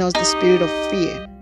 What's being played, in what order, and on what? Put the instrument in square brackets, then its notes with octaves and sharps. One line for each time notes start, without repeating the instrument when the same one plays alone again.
[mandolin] D#4 [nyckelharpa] G4 D#5